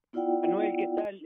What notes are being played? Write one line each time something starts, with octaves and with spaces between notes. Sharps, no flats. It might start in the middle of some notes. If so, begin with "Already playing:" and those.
B3 E4 F4 D5 F#5 G5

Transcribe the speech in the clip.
Manuel, ¿qué tal?